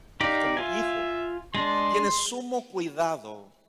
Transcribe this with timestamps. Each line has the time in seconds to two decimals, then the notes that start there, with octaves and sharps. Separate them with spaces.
0.21 D#4 G4 D5 F5
0.57 F4 E5 G#5
1.55 G#3 D4 C6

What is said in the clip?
y como hijo. Tiene sumo cuidado